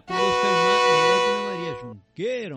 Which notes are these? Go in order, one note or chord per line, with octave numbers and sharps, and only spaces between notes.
F#4 B4